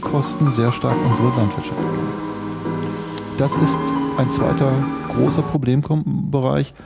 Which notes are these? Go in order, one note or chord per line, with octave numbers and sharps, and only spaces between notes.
G2 D#3 F#3 A#3 C6
C#6
D6
C#6
G2 D#3 F#3 A#3 A#5
B5
C6
B5
G#2 E3 G3 B3
G#2 E3 G3 B3
B5
D#2 C#3 E3 G3 C6
C6
B5
C6
D#2 C#3 E3 G3 D6
D6
D6
E2 B2 F#3 A3 C#6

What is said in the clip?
Kosten sehr stark unsere Landwirtschaft bei. Das ist ein zweiter großer Problembereich,